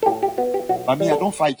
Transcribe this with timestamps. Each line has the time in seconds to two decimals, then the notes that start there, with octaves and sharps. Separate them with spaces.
0.03 A4
0.06 A2 G4
0.23 G4
0.38 B3 F#4
0.54 G4
0.69 B1 F#4
1.00 G3
1.11 A4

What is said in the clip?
But me, I don't fight.